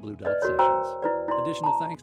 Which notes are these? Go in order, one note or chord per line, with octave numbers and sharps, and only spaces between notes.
B4 D5 D#5
F#4 A#4 C#5
F#4 C5 G5 A#5 E6
E4 B4 D5
E4 D5 C6
A5 A#5